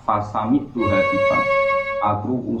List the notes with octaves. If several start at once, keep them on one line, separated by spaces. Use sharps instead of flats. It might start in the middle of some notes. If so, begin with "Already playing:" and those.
C#5